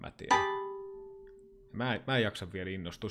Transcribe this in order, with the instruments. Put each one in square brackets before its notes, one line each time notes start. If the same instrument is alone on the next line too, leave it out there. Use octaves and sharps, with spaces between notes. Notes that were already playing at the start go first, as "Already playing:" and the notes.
[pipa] G4 G#4 A5 B5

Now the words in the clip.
mä tiedä. Mä, mä en jaksa vielä innostua.